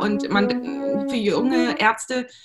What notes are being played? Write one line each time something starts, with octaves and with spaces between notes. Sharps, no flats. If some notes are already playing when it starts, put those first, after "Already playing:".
C#4
B3
C#4
D4
E4
D4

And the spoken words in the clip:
Und man für junge Ärzte